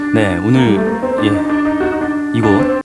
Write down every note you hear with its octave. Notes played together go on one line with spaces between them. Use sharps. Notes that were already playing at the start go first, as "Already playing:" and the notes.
Already playing: D4
A#3
G3
A3
A#3
C4
D4
D#4
D4
D#4
F#4
D#4
D4
D4
C4